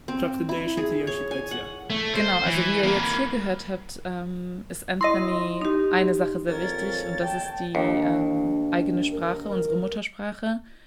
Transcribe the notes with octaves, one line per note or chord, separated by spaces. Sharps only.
C4
E4
G#4
C#5
G#5
F#5
A3
C5
E3
A#3 B4
E4 D#5 C6 A#6
D#4 G4
F2 A#4 C#5 A6
G5 A5
D#2 D4
A#4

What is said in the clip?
praktisch ين شيت اتيا Genau, also wie ihr jetzt hier gehört habt, ähm, ist Anthony eine Sache sehr wichtig und das ist die ähm, eigene Sprache, unsere Muttersprache,